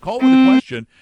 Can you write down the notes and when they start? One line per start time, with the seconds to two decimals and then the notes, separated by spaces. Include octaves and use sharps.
0.21 C4